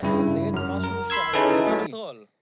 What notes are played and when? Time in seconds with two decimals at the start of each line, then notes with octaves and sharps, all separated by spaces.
0.03 G2 C#3 E4
0.53 F#2 F6
0.84 A#4
1.10 B5 C6 E6 G#6
1.33 C#4 D#4 E4 G#4 A4 B4
1.67 F#3 A3